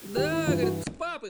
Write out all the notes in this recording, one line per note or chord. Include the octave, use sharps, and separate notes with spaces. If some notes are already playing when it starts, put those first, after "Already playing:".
G#1 G4
E4
G2 E3 F4
F#4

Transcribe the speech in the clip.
Да, говорит, с папой.